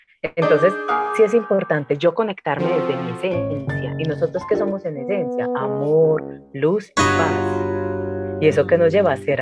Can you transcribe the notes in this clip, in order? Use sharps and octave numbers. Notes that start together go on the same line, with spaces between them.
D4 D#4 G#4 D5 D6 G6
A#1 F5 F#5 G#5 D#6 F#6
F3 C4 F#4 A4 C5
A1 C#5 D7
F#1 A6
A5 C6
D4 F4 G4 A4 A#4 D5
B3
G#3
C#2
G1 F#3 F4 G4 B4 C#5 D#5 G#6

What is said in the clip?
Entonces, sí es importante yo conectarme desde mi esencia. ¿Y nosotros qué somos en esencia? Amor, luz y paz. Y eso que nos lleva a ser